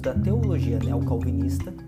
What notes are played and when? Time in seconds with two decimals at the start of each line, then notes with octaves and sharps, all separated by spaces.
0.15 F2 C3 G#3
0.38 C4
0.61 C#4
0.73 C4
0.83 C#4
1.01 C#4
1.05 F2 C#3 C4
1.28 C#4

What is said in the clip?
da teologia neocalvinista